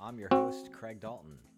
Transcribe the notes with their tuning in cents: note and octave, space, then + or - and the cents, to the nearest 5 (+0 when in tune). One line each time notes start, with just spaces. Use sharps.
C4 +30 F#4 +0